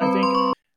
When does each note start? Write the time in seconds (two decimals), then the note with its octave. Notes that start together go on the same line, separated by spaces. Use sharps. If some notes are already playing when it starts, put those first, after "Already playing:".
Already playing: G3 C4 B4 B5
0.23 C6
0.35 C#6